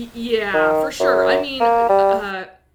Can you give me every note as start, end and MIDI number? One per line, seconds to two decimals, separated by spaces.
0.54 0.84 51
1.00 1.39 42
1.61 1.88 58
1.89 2.15 55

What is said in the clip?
Yeah, for sure. I mean, uh,